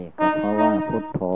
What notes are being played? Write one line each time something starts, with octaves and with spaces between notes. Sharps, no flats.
D#4
D#4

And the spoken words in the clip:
ก็เพราะว่าพุทโธ